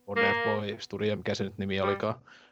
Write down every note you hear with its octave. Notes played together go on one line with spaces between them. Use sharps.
A#3
G3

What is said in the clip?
Wonder Boy Studio, mikä se nyt nimi olikaan,